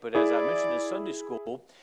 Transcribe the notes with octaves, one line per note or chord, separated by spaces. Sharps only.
E4 G#4 D5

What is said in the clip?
But as I mentioned in Sunday school,